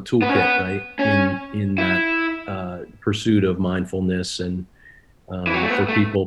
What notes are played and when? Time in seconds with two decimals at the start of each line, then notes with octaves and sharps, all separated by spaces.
0.22 B3
0.29 C#4
0.36 B3
0.99 C#4
1.78 E4
5.47 E3
5.54 F#3
5.62 A3
5.70 B3
5.88 A3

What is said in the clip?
toolkit, right? In in that uh, pursuit of mindfulness and um, for people